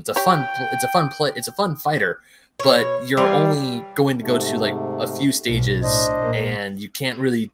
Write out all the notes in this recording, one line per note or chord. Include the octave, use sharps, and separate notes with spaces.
G4 C#5 G5
B2 C#5
E3 G3 F4 G#4
G#2 C3 A3
B1 G#2 B2
A2 D4 C5 D#5
A#2 A#3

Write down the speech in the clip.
It's a fun, it's a fun play, it's a fun fighter, but you're only going to go to like a few stages, and you can't really